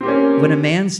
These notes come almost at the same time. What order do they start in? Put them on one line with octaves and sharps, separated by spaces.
C4 G4 A#3 C#4